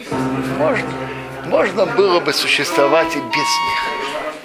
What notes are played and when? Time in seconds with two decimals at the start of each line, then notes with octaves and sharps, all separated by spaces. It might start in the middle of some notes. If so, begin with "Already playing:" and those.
0.11 C#2 C3
2.71 E4
3.31 A#5 C#6